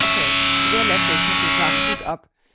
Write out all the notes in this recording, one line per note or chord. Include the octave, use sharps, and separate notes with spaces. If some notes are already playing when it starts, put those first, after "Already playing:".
C#4 E5